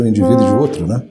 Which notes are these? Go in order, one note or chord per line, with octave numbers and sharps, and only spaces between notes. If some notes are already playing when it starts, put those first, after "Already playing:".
C4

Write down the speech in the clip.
um indivíduo e de outro, né?